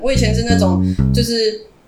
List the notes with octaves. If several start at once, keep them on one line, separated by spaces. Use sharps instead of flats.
B1
F#2
C2